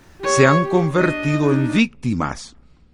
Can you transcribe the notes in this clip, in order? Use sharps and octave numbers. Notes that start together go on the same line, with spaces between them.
G4 C#5
G4
D4 D#5
D4 D#4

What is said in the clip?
Se han convertido en víctimas.